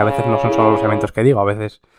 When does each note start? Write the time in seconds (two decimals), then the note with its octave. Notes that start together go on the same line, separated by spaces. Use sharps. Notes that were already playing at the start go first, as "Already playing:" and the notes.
Already playing: C#3 G#4
0.45 E4 G#4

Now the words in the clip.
a veces no son solo los eventos que digo, a veces